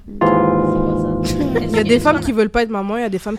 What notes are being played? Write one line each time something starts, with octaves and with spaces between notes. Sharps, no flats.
D#2 G#2 E3 F4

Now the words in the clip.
Ok. C'est quoi ça? Il y a des femmes qui veulent pas être maman, il y a des femmes